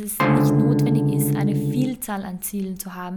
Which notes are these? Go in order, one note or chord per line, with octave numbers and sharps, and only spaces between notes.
C#2 D3 C5 C6